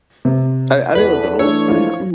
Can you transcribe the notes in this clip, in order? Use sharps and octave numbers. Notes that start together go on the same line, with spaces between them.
C3
E2 A4 B4 D5
E3 A3 D4 C#5 E6
F3 E4 F4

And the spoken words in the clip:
I, I really don't know what's going to happen.